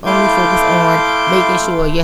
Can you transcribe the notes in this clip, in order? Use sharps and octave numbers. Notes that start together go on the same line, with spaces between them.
A3 E4 F5 C6 D6 G6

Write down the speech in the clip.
only focus on making sure your